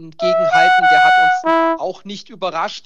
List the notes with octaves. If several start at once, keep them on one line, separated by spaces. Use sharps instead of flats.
E5
F#5
F#5
E4